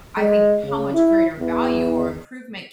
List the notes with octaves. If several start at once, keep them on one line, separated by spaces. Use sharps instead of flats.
G#3
C#3
E4
E2